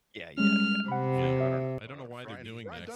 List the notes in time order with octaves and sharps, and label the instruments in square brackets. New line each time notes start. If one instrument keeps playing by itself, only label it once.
[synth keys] G3 G#3 C#4 [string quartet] F6
[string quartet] C3 [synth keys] F#5 B5
[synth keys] E5